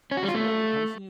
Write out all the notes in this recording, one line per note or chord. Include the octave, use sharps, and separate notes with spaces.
C#4
F#4
G3
F4
A3